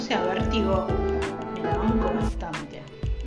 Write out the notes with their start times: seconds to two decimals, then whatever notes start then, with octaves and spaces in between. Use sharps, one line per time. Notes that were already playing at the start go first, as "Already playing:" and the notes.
Already playing: E3
0.13 A2 A4
0.39 A3
0.64 A2
0.88 E3 G4
1.14 A2
1.39 A3
1.64 A2 G#4
1.83 A4
1.89 E3
2.01 G#4
2.14 A2